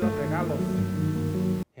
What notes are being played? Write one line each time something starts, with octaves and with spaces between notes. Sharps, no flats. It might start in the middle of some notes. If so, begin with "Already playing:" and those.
G2 A3
D#3
A#3
F#3
G2
D#3
A#3
F#3